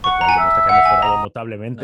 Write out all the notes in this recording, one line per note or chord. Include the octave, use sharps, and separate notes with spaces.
F#5 C#6
A#5
G#5
E5
E5 F#5
G#5
D#5 A#5